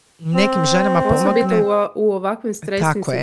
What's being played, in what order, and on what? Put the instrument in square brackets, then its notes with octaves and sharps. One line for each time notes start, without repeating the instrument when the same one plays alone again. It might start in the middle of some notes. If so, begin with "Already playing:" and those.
[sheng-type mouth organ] C4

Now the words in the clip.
nekim ženama Osobito pomogne... u, u ovakvim stresnim Tako je.